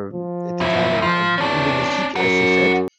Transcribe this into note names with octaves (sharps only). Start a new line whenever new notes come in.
F3
F#2 E4
F3
E2 C#4 D4
F#2 D#4 F#5